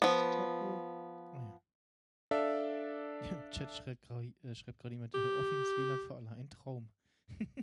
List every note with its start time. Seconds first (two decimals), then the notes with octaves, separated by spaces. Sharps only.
0.02 F3 B3
2.31 D4 A4 D5 E5 F5
5.15 G4